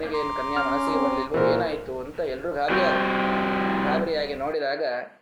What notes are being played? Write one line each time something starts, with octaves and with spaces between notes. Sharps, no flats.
A#5 C6 D6
C#4 F6
C4
A#2 E3 F#4 A#4 C5
G3 C4 F#4 G4